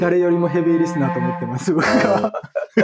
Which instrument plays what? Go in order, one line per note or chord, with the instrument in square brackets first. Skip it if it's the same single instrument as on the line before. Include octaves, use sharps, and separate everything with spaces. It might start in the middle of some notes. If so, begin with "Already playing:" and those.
[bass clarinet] F3
[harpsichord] G#2 G#3 E4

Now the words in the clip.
誰よりもヘビーリスナーと思ってます、僕は。